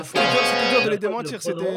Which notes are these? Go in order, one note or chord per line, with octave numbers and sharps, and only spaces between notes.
B2 C#4 G#4 C5 F5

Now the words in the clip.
C'était dur, de les démentir.